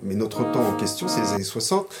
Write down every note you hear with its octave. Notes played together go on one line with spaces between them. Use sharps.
G#2 D#3 A#3 D#4
C3 D#3 A#3 D#4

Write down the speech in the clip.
Mais notre temps en question, c'est les années 60,